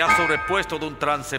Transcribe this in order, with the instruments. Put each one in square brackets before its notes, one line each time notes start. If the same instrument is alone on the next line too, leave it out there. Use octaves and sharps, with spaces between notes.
[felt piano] A5 D#6 G6 C7 C#7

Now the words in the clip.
ha sobrepuesto de un trance